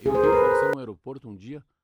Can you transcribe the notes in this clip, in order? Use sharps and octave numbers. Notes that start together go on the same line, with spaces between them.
G#4
C5
A#4
B4